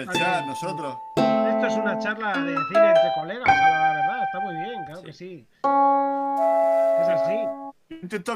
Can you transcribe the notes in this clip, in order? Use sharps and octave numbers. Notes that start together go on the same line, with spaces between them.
A5
A3 C4
C#4
E6
E4
G5
G5 C#7
C#4
E5